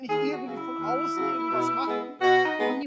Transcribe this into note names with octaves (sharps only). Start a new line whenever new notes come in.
D#2 G#4
F#4
C#3 F#3
E4
D#2
C#3 F#3
B2
G#3 B3
B2 F#4
D#4
G#3 B3